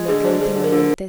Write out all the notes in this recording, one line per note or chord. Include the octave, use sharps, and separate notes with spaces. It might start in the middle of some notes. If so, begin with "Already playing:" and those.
Already playing: G#3
D3 G#4
D4 C5
D3 G#4
D3
A#4
D3